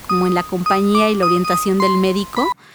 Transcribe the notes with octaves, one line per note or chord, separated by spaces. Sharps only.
D#6
D#6
D6
D#6
D#6
C6
B5